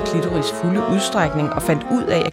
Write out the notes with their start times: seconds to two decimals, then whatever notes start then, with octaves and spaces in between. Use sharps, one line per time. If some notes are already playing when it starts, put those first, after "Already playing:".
Already playing: F#3 G#3 A3
0.30 A2 G#3
0.52 A3
0.74 F#3 A3 A#3
0.96 C4
1.17 E3 C#4
1.39 D#4
1.61 G3 A#3 F4
1.83 C4
2.04 E3 B3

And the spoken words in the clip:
klitoris fulde udstrækning og fandt ud af, at